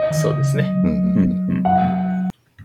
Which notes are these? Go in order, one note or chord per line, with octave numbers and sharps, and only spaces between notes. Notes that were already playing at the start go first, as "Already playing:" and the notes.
Already playing: D#5
D#3
C#3
F#3
F#3
F#5